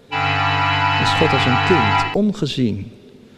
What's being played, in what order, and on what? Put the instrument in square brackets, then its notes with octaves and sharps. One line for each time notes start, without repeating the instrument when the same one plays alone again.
[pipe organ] G2 D3 C#4 G5 A5 B5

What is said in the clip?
Is God als een kind, ongezien,